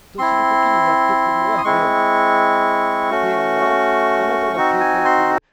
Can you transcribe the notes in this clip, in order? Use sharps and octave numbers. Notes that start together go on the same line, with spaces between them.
C4 E4 C6
D#6
G#3 C4 E4 C#6
A3 C#4 F#4
C4 D#4 F#4
G#5
C6